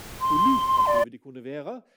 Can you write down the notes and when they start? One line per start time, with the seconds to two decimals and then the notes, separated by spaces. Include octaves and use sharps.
0.21 C6
0.86 D5